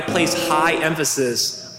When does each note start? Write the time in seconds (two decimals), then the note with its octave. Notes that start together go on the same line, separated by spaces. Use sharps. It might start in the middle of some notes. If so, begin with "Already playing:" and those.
0.08 C#3 E3 F3 G#3 A3 C4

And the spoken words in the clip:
place high emphasis